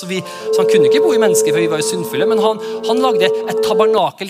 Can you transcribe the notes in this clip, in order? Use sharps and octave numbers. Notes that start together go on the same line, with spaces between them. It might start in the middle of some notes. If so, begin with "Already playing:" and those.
Already playing: D5
F3
C5
A2
A#4
A2
A2 A#4
A2
A2
F3
A4
A#3 A#4
A2
A4
F3
A4
A#3
A2 G4
A2
A#3
A2
A4
D3 G4